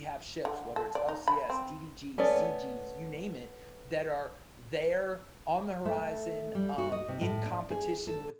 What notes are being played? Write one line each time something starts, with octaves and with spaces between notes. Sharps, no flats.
D3
A4
D5
D#4
B5
C4
A3 B3 C#4 D5
A3
G3
F#4
D#5
C3
A2
D4
G#4
A4